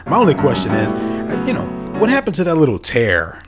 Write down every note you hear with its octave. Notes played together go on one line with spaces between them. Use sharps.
C#2 B2 F#3
F#2
G2
F#2
G2 B2 G3 B3 E4 G4
A2
A2
C#3 F#3 B3
D3 F#3 C#4 F#4